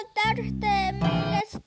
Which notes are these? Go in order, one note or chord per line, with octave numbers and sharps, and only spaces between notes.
C2
A#1 D3 E3 F3 G5